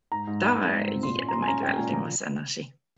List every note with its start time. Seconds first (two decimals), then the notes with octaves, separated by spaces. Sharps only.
0.12 G#2 A#5
0.27 G#2
0.42 G#2
0.57 G#2
0.72 G#2
0.88 C4
1.03 A#2 C6
1.18 C#4
1.28 A#5
1.32 C#4 C6
1.42 G#5
1.47 C#4 A#5
1.63 C#4 G5
1.78 A#2 G#5
1.93 F3 A#5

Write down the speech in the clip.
det gir meg veldig masse energi.